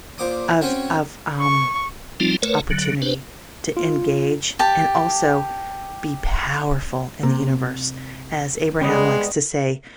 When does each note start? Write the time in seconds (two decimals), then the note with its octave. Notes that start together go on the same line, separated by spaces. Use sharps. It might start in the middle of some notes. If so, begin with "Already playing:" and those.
0.18 A#2 C5 D6 D#6
0.61 C4 C#4 F#4 C5 G5 G#5
1.40 C#6
2.20 F3 G3 C4 D#4 F4
2.42 A3 A#4 B4 C#5
2.70 D3 F#3
3.02 D4 B4 C5
3.77 F4
4.59 G4 A5
7.23 C3 A#3 A#5
8.81 C#3 G3 G#3 B3 C#4 C#5 D#5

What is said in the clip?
of of um, opportunity to engage and also be powerful in the universe. As Abraham likes to say,